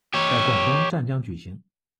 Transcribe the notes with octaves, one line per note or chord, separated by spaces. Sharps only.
G4 C#5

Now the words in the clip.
在广东湛江举行。